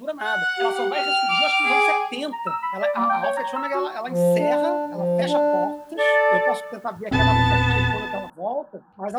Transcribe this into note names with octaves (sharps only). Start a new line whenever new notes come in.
F#5
G4
G5 F6
D6
G#4
A#5
E6
B5
D5
A#3
G5
C#5
A#5
E6
F#4
F3
D4
F3
D4
A4 D5
E1 A#2 B3 C4 A5